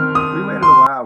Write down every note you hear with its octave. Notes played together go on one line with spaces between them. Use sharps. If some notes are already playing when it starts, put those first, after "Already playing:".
Already playing: D#3 C4 F6
D#6
C6